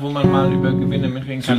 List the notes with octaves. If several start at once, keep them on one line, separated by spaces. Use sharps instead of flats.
A#1 C#3 F#3